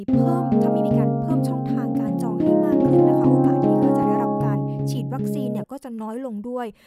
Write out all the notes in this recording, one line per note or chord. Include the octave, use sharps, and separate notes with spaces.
C4
C#3 A#3
G#3 A#3
C#3 A#3
C#3 C4
A#3 C#4
C#4
F3
D#4
G#3 F4
C#4
C4
C#3 C#4
F4
D#4
C#3 C4
C#4
G#3 D#4
C#4
G#3
C#3
C#3
G#3